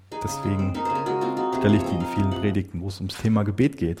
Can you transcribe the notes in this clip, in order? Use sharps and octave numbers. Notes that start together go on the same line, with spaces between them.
D#4 G#4
C#3
G#3
C4
D#4 A#4
C#3 C5
A#4
G#3 F#4
C4 F4
D#4 F#4
C3 G#4
F3 C5
C#5
C4
D#5
D#4 F5
C3 F5
F3 F#5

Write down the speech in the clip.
deswegen stelle ich die in vielen Predigten, wo es ums Thema Gebet geht.